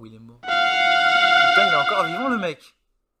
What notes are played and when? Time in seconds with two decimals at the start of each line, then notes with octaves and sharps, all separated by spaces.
0.45 F5 F#5